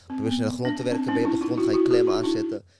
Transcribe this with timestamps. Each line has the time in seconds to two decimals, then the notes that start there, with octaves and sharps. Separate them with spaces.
0.10 C4
0.26 B3
0.65 D4
0.76 C#4
0.92 C4 D4
1.08 C#4 D#4
1.25 D4 E4
1.41 D#4 F4
1.58 E4 F#4
1.74 E4 F#4
1.91 F#4 G#4
2.07 D#4 F4
2.23 D4 E4